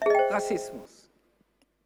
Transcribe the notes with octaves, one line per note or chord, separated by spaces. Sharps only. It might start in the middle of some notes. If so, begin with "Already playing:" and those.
G#4 C5 D#5 E5 G5